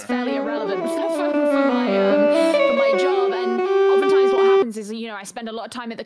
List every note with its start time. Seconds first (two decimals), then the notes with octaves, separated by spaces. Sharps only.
0.09 B3
0.27 C#4
0.45 D4
0.58 A4
0.65 G4
0.74 F#4
0.81 E4
1.16 D4
1.34 D4
1.51 C#4
1.70 B3
1.88 G3
2.12 D4
2.35 E4
2.54 D5
2.59 C#5
2.77 C#5
2.94 F#4
3.13 G4
3.30 F#4
3.58 F#4
3.66 G4
4.02 G4
4.38 G4